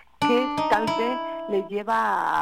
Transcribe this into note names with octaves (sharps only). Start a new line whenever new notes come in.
D4
D#4
E4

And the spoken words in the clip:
que tal vez les lleva